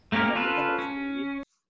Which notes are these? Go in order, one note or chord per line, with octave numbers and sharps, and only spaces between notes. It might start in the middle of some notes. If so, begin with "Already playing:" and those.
A3 A#3 C#4 G4 A#4
C#4 F4 A4 B4
C#4